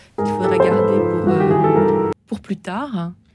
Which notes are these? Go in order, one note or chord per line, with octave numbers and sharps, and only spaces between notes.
G#2 G#4 A#4
F3 G4 A4
C5
G#2 A4 B4
F3
G2 F#4
G4
E3 G#4
A4
G2 G#4 A#4